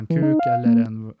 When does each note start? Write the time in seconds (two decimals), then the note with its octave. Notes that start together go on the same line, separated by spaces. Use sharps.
0.10 E3
0.22 D#4
0.39 F5
0.65 A#3